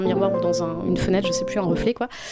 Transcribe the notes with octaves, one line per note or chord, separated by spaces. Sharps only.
C2 A#2 A3 A4
G4
D5
C5
C5
C3 G3 A#3 E4
C5
D3 G3 A#3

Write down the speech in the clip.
miroir ou dans un- une fenêtre, je sais plus, un reflet quoi.